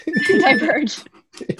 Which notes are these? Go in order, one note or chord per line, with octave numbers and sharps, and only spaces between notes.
A6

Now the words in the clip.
Diverged.